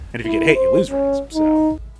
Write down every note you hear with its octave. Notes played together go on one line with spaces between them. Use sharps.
E4
C5
C#4
D#4